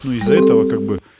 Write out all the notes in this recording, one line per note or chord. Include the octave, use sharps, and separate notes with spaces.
G3
A4
G4
C4
A4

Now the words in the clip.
Ну, из-за этого как бы